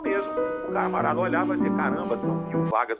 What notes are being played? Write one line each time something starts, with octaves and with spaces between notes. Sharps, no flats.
D#4
B4
F#3
A#2
D4
G3
G3
E3
E3